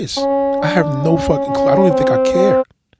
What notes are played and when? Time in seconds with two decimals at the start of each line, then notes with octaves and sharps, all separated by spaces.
0.17 C#4
0.60 D4
1.04 C#4
1.47 C#4
1.90 C4
2.33 C4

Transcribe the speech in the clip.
is. I have no fucking clue. I don't even think I care.